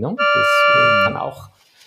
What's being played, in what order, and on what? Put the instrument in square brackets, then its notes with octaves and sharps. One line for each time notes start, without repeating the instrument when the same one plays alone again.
[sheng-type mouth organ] D5 F6